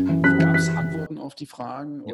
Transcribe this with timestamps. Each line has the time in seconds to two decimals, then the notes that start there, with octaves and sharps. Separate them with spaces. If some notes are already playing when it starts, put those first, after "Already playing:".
Already playing: F#2
0.09 E3
0.24 F#2 F#6 B6
0.39 E3
0.54 F#6 B6